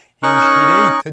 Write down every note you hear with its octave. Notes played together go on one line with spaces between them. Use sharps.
C#4 D#4 A#4 C#6 F#6